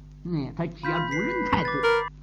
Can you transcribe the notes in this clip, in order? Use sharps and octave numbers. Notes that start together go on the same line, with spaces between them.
F4 B5 G6 B6
B5
B4 B6 C7
D6 A6
A#4 B5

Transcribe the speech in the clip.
嗯，他接触人太多，